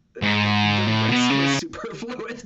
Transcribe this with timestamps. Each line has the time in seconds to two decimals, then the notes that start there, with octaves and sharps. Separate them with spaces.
0.22 G#2
0.87 A2
1.08 B2
1.30 C#3